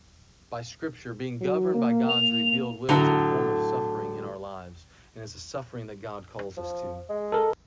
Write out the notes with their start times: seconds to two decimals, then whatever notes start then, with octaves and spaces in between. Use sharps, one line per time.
1.41 F#3
1.74 A#3
2.09 A#3 F7
2.89 A2 D3 F#3 A#5
6.57 F3
7.09 G#3
7.32 A4 A#4